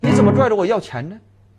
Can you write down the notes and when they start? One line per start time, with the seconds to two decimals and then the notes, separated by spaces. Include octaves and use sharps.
0.04 C#3
0.07 B3
0.09 G#2
0.12 G#3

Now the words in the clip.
你怎么拽着我要钱呢？”